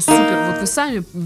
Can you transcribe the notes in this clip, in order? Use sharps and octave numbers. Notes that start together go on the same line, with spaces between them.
A#3 D#4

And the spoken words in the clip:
супер. Вот вы сами